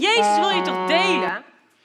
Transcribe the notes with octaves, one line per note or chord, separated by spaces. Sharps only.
G#3
F#3